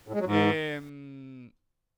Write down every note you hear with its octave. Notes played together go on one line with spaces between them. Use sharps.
A2
G#3
F#3
G#2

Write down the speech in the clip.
em,